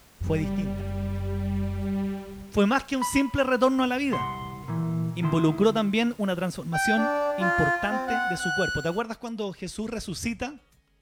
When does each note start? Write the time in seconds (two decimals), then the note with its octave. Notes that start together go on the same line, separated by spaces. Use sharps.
0.21 F#1 F#2 G3
3.02 B5
4.12 C2 F#5 C6
4.68 A#2 E3
5.22 D2 D#3 E4 C6
6.74 G5
6.97 D4
7.41 F4
7.90 C4
8.07 F#5
8.39 F#6